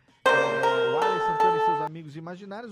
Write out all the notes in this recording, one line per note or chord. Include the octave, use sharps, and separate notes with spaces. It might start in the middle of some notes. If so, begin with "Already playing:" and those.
C3 G3 A#3 C5
A#4
A4
A4